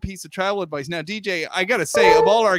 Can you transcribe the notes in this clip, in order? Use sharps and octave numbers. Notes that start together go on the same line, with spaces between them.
A4 A#4 D5 A5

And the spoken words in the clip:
piece of travel advice. Now, DJ, I gotta say, of all our